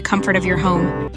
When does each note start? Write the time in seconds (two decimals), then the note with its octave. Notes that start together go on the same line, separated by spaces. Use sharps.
0.12 G2 C3 G4
0.44 A2 D3
0.65 D3 C5
0.75 G2 C3 A4